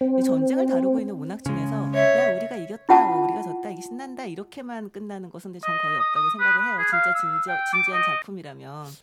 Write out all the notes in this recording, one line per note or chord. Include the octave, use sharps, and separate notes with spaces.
C4
C#3 G#3
C#5 E5
E4 F4 F#5 A5
D#5
D#6
D#6
B4
B4
G#4
F5
E6
G5
D6
D#5